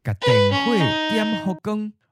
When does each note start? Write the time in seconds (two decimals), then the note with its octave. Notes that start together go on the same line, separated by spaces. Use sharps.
0.21 B4
0.51 C#4
0.80 D#4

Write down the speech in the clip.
Kateng hui diam hokung.